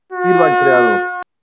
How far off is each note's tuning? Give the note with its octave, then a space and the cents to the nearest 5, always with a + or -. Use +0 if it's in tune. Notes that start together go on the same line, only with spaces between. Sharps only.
F#4 -45